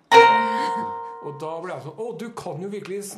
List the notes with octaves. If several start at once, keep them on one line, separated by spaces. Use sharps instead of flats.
A#4 C5 F#5 A#5